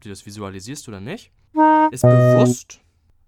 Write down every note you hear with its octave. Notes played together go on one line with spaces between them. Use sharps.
D#4
B2 D#5